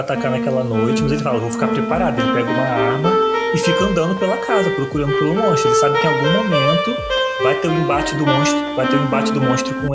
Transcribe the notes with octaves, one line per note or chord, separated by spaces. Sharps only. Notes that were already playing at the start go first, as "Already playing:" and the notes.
A#3
A3
A#3
A3
A#3
C4
D#4
G4
A4
A#4
C5
A#4
G4
G4
A4
A4
A#4
C5
D5
C5
G4
F4
D#4
D4
C4
A3
C4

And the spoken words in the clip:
atacar naquela noite, mas ele fala: vou ficar preparado. Ele pega uma arma e fica andando pela casa, procurando pelo uhum. monstro. Ele sabe que em algum momento vai ter o embate do monstro, vai ter o embate do monstro com